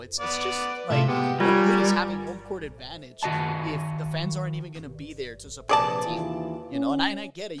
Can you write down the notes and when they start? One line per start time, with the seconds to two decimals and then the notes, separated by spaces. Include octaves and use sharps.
0.20 B3 B4 D5
0.90 A2 C3 A3 F4 A4 E5
1.08 G#3 B3 G4
1.40 G3 F4 A#4 C#5 G#5
3.23 D#3 F#4 D#5 A5
5.69 A#1 C3 G#4 B4 D5 A5
6.05 D#2 E3 F4
6.72 C#4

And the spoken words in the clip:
It's it's just like what good is having home court advantage if the fans aren't even gonna be there to support the team you know, and I and I get it.